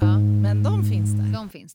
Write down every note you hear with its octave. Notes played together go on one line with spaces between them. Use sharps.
G#2